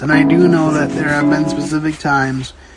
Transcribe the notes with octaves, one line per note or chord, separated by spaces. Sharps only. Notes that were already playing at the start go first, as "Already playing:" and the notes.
D3 G#3 B3 C#4 E4
C#3 F#3 B3 E4
F#3 C#4 D4 E4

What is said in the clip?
And I do know that there have been specific times